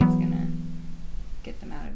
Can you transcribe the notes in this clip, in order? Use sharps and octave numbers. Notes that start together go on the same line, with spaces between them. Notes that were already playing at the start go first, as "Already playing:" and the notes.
E3 F#3 B3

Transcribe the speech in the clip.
It's gonna get them out of